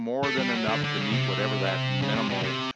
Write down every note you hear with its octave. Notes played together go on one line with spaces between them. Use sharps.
A3
G3
F#3
D3
D3
C#3
C3
C#3
C3
B2
C3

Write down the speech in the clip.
more than enough to meet whatever that minimal